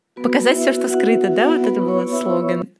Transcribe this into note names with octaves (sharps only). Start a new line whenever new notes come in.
B3 F#4 B4
B3
B3 E4 E5
F#4
B3 F#4 F#5
F#4
F#4
B3
B3 B4 B5
E4
C#5 C#6
B3
E5 E6
B3
E4 C#5 C#6